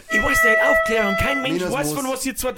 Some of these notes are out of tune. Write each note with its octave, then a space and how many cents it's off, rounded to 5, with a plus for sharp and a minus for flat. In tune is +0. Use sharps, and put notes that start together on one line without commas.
E5 -20
E5 +15